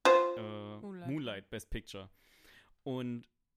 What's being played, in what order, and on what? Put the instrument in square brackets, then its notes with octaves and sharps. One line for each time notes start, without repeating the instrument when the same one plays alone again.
[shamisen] F4 C5